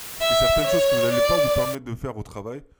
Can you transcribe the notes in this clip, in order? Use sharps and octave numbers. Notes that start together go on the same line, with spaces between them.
E5
C#5
D5